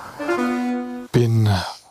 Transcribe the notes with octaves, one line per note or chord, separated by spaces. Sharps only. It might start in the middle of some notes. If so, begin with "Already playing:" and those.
D4
F4
B3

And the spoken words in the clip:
bin